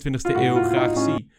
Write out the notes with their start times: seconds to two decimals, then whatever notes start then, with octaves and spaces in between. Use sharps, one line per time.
0.25 F4
0.35 A2 F#4
0.56 F4
0.66 A2 F4
0.76 D#4
0.95 A2 C#4